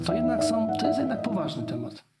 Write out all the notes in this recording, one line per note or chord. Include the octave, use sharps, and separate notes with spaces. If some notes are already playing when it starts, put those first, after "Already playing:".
Already playing: E2
D#3 E5
D#3
G#2 E5
G#2
E3 F#5
E3 E5
A2 E5
A2 D#5
E3
E3
G#2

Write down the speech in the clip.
to jednak są, to jest jednak poważny temat.